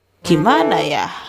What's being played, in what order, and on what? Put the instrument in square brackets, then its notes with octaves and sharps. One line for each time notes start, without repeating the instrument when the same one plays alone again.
[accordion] F3
[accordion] E3 [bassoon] A4